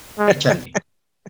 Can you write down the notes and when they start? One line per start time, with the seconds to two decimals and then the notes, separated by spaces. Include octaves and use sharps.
0.19 G#3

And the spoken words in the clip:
échale.